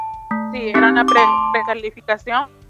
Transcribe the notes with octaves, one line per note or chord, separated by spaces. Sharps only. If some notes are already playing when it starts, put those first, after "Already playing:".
Already playing: A5
A3
C4 D#4 G4
D6
A3 A5 C6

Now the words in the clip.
Sí, era una pre precalificación